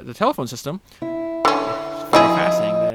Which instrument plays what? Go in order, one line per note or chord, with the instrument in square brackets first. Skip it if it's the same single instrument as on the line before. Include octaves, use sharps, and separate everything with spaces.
[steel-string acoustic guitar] E4
[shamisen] D3 C#4
[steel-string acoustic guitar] F3 D#5 [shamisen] C4 E4 G#4